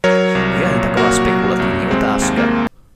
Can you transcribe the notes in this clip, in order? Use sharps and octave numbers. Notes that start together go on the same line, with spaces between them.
F#3 A#4 C#5
C2
A#2
A#3 F#4 A#4
F#3
C2
G#3 C4
D#2
A#3